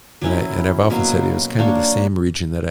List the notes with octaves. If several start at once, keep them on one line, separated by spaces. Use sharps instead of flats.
F#3 C#4 E4
B2 F#3 A#3
A#3 D4 F#4 C#5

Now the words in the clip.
And, I, and I've often said it was kind of the same region that I